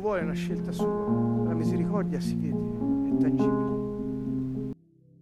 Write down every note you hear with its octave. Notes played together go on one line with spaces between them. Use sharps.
F3
G#3
G#3
A#2
G#3
F3
F3
A#2
G#3
C#4
C3
G#3
G#3
C3
C3
G#3